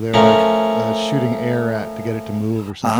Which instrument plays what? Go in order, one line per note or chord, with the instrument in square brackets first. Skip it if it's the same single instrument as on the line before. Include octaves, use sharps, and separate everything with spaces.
[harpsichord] F3 A3 C#4 A#4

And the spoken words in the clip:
they're like uh, shooting air at to get it to move or something.